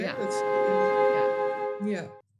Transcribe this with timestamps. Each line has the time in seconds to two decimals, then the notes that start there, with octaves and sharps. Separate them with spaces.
0.15 G#4 C5